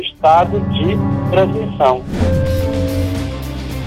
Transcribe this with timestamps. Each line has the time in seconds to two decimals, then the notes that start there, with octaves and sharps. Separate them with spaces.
0.19 F1 G#2 C#3 G3 C#4
2.20 F2 C5
2.62 F#2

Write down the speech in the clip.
estado de transmissão.